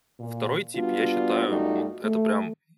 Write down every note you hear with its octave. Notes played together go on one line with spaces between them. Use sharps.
A#2
G3 B3 D4 F4 F#4
F#2 G3 A3 D#4 F4 F#4
A3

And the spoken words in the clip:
Второй тип, я считаю, вот это прям